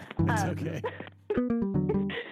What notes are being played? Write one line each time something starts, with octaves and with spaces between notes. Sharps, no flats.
G2 D3 E3
B3
A#3
G3
E2 D3 F#3
G3